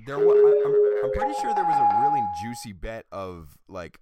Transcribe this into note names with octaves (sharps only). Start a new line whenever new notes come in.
G#4
G#4
D5
G#4
C5
C5
G#5
G#5
G#5
G#5
G#5